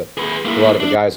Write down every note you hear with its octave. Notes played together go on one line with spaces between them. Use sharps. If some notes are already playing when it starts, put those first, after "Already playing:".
G#4 B4
A#3 E4
D4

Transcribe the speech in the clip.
uh, A lot of the guys